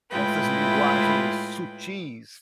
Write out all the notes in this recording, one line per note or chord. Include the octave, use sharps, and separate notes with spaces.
A2 G#3 E4 F4 B4 G5